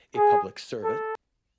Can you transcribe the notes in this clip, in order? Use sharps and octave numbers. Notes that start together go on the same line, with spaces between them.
G#4
A4